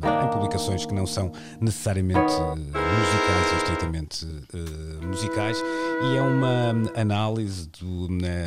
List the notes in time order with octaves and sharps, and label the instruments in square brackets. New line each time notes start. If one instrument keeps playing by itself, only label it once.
[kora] D#3 A#3 D4
D#3 B3 C#5
[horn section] B3 D#4 E4 G#4 A#4 C5
[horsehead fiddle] E4 B4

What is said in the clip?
em publicações que não são necessariamente musicais ou estritamente musicais e é uma análise do